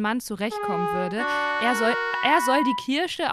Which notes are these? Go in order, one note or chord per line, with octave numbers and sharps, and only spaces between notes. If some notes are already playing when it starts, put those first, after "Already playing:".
G#4
D4 F#4
A#4
B5